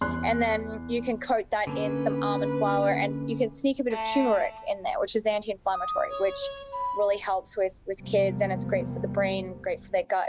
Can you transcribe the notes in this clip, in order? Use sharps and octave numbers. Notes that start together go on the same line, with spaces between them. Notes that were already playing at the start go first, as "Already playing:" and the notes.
E2 C6 F#6
D3 A#3 C#4 B4
A3
D#6
C#5
C#5
B5
E2 C3 F3 G3 A#3 B3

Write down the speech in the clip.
And then you can coat that in some almond flour and you can sneak a bit of turmeric in there, which is anti-inflammatory, which really helps with with kids and it's great for the brain, great for their gut